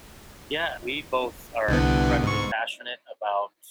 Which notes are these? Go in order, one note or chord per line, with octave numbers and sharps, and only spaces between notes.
C2 D3 B3
G#2 C#6